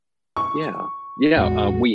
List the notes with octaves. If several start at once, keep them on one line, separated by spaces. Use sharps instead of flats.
C#6
A1 E2 G#3 F#4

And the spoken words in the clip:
Yeah, yeah, uh, we